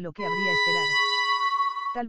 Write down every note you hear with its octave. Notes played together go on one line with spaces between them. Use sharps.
G#4 B5
C#6